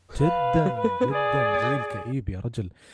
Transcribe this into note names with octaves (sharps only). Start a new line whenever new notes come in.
B4 F5
B4
G#4 D5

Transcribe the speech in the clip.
جدا جدا جيل كئيب يا رجل.